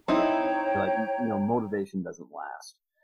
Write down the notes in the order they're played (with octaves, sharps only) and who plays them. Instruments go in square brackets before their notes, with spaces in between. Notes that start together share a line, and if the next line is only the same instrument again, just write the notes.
[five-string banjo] C4 D#4 E4 [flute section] C#5 G5 A#5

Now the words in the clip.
it because they're like, you know, motivation doesn't last.